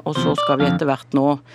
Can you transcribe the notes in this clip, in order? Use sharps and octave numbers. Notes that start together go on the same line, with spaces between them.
E2 C3 F3 C5
D5
F2 D3 F3 F5